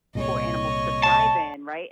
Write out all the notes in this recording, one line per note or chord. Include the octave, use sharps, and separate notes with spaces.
C2 A#2 G#3 C#5 D#5
A5